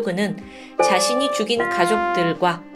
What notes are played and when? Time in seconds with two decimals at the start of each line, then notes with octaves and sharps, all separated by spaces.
0.79 A4 C5 D5 G#5
1.60 F4 F5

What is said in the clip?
그는 자신이 죽인 가족들과